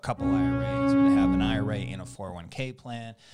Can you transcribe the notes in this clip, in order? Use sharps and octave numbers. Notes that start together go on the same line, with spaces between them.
C#2 B2 C#4
B1 B2